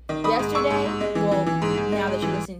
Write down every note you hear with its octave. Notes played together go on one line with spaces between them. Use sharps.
D#3
D#3 B5 D#6
G#2
G#2 C#6 E6
G#2
G#2
G#3
E3
E3
E3
G#2
G#2
G#3
G#2
E3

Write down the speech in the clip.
Yesterday, well, now that you're listening